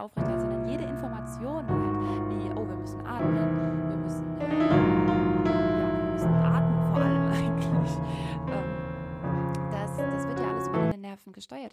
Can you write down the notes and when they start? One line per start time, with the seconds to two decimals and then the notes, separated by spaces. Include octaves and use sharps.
0.17 C2 A#2 G3
1.68 G#1 G#2 D#3 G3 F#4
2.06 F4
3.19 E2 C3 D#3 G3 E4
4.40 D4
4.50 D#4
4.60 E4
4.70 A#1 G#2 D#3 F#3 F4
5.08 F4
5.45 E4
6.21 E1 E2 C3
6.96 C#4
7.72 D#2 C#3 E3
8.47 C4
9.23 F2 C#3 F3
9.98 C#4
10.36 F#4
10.74 A2 E3 A4